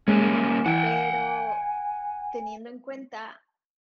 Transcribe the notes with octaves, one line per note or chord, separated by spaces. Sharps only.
G3 G#3 A#3 C#4 G#5
E3 F#5 G5